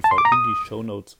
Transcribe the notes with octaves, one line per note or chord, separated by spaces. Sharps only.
A5
C6
D6
A#5
D#6